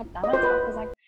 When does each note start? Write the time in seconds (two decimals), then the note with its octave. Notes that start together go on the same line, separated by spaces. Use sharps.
0.24 D#5
0.33 C5
0.43 B4